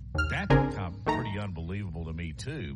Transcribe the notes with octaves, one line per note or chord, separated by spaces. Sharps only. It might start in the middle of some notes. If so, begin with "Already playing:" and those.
D#2 F6
G#1 C#3 C4 D4 G#4 A#4
D#3 A3 A#5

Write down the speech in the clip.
that's kind of pretty unbelievable to me too.